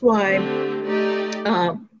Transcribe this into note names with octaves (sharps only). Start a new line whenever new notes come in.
D3 A3 C4 G4
A3 D#4 G4 D5